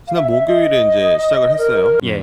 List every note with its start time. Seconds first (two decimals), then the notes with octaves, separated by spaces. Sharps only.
0.08 F5
0.15 E5
0.31 E5
0.47 D#5
1.58 A#4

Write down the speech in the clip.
지난 목요일에 이제 시작을 했어요. 예.